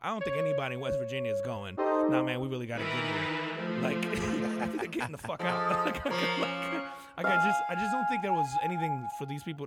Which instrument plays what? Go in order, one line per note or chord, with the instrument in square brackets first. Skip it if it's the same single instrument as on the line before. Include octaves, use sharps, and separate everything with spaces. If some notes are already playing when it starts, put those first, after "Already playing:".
[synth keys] C#5
D#4 G4 A4 C5 D#5
[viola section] D#3 E3 A#4 B4
F3 A3
[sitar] F3 [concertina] G#4 A4 D#5
[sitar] F3 A#3 [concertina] A#4 C#5
[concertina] C#4 F#6
[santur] F5 [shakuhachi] G#5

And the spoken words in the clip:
I don't think anybody in West Virginia is going, nah, man, we really got it good here. Like, I think they're getting the fuck out. like, I just, I just don't think there was anything for these people.